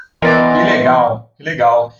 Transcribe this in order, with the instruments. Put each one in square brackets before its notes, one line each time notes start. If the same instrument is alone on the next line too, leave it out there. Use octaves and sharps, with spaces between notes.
[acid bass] E3 [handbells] B3 D#5 [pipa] A#4 D5 [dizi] C6